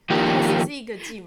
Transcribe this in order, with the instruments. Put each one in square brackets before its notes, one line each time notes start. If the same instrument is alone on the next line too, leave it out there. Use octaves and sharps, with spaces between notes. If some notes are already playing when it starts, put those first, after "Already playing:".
[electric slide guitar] D#3 F3 A#3 G4